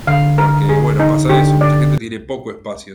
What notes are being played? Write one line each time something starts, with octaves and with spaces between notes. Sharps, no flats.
D3 F5
A#4
G#4
D#4
D3 G4
D5